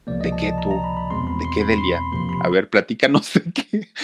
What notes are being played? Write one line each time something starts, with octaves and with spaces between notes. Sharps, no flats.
C#2 C3 F3 A#3 D5
D#5
A5
A5
A#5
A#5
B5
B5
E2 B2 G#3 C4 C6
B5
C6
B5
C6
B5
F2 C3 F3 A#3 C6
B5